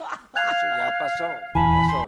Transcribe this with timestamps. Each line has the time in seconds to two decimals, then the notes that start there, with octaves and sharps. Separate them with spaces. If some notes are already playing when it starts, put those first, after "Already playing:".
0.36 F5 F#6 G#6 F7
1.55 D#1 E2 E3 G#5 A5 B5
1.88 C6